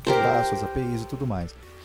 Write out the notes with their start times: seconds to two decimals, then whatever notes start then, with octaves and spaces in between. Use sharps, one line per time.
0.07 G4 A#4 C5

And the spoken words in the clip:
quebrar suas APIs e tudo mais.